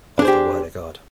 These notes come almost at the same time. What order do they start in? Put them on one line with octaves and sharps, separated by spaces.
D4 G#4 C5 G4